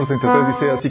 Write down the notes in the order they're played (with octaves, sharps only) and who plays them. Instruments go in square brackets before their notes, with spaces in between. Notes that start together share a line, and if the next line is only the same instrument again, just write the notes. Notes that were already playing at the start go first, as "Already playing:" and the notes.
Already playing: [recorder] C6
[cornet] B3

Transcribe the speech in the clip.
al 33 dice, así